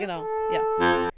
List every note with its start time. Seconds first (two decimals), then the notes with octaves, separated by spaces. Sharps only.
0.16 A4
0.80 F2